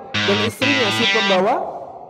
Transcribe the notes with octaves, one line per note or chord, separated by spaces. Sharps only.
G#2
A2
G3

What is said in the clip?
dan istrinya si pembawa